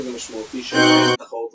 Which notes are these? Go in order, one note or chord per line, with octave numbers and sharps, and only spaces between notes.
B2 C4 D#4 C#6 F#6 G6